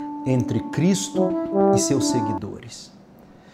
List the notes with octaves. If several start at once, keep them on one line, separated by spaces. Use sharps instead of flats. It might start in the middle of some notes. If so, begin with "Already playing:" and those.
Already playing: D4
C#4
D4
F#3 E4
E4
E4
G3
E4
E4
D4
D4
C#4